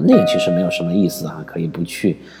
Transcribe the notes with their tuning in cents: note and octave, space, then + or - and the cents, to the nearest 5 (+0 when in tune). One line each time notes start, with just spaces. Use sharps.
D#5 +0 F#5 -10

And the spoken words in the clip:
那个其实没有什么意思啊，可以不去